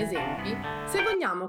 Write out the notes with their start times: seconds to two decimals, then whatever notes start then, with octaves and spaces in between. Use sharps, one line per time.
0.01 E3
0.15 C3 E3 D4 F4 F#4
0.37 G2 C3 B3
0.64 D3 A3
0.98 A#4 C#5 F#5 G5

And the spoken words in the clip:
esempi, se vogliamo